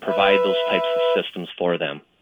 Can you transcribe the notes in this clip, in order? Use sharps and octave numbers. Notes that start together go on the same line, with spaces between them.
B4 E5